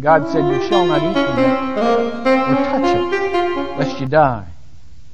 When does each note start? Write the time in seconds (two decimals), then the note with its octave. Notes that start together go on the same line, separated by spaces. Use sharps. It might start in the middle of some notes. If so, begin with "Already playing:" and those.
0.08 C#4
0.22 E4
0.36 F4
0.51 G4
0.72 F4
0.94 E4
1.15 C#4
1.37 C4
1.76 G#3
1.81 A#3
2.25 C4
2.48 C4
2.54 C#4
2.83 F4
3.12 G4
3.34 F4
3.56 C#4
3.78 C4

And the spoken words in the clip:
God said, You shall not eat from it or touch it, lest you die.